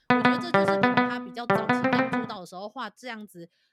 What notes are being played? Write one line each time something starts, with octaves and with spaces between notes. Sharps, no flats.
B3
B3
G3
G3
B3
B3
G3
A3
B3
C4
B3
C4
B3